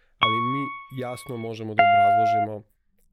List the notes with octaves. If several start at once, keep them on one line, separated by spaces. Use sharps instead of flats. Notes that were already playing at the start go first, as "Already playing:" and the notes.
C#6
F5